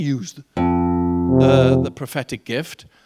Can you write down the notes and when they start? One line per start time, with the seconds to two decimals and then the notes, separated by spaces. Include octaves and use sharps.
0.57 F2
1.31 C3